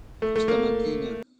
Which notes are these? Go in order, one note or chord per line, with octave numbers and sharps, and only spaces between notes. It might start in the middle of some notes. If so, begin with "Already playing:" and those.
A3
A3
A#3